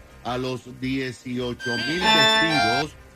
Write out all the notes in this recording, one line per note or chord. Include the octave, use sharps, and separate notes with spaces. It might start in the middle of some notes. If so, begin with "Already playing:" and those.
G6
A3 A6
F5 G5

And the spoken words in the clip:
a los 18 mil despidos